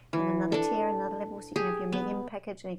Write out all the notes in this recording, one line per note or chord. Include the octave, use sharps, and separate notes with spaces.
E3
D4 A4
G4 G#4
B3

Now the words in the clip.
and another tier and another level so you can have your medium package and you